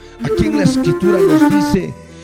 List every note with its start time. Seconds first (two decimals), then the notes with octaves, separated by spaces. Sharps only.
0.20 A#3
0.28 A4
0.36 F4
0.44 D#4
0.52 D4
0.63 C4
0.75 C4
0.85 F4
1.02 F4
1.18 G4
1.28 D#4
1.40 D4
1.51 D4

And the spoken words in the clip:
Aquí en la escritura nos dice